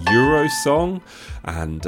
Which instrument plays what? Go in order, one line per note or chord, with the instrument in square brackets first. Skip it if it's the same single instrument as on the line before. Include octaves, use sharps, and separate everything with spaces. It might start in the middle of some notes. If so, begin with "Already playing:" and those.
[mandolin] A5